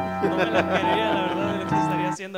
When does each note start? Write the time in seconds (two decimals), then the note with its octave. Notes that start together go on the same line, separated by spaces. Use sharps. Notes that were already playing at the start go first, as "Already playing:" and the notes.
Already playing: F#2 G5
0.24 E3
0.53 F#2
0.82 E3 A5
1.12 E3
1.41 F#2
1.71 D#3 A5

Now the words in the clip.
no me la creería la verdad de lo que estaría haciendo